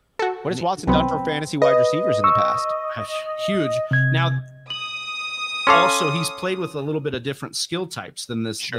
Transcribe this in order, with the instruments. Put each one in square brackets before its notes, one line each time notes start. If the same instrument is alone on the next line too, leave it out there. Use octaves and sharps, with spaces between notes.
[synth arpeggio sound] F#4 A4
[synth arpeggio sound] C2 F#3 B3 [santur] C4 B4
[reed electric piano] B4 [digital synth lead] D#5
[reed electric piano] C#6 E6
C3 G#6
[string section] D#6 [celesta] F#7
[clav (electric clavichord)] C#4 A4 F5 [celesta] C6 D6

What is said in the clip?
What has Watson done for fantasy wide receivers in the past? Huge. Now, also he's played with a little bit of different skill types than this sure.